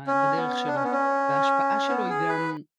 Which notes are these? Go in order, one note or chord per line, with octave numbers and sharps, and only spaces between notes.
C#4
B3
D4
C#4
B3
C#4
B3
G#4
B4